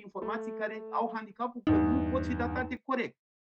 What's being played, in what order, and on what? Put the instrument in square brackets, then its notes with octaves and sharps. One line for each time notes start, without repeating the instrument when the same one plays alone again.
[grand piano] A3
[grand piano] E2 G2 [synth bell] D#4